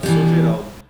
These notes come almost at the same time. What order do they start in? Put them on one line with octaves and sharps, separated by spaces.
G3 B2 E3